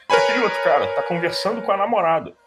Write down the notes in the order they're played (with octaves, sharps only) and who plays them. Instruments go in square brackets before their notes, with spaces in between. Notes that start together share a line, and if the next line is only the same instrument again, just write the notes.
[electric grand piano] A#4 B4 C#5 G#5 B5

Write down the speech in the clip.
Aquele outro cara está conversando com a namorada.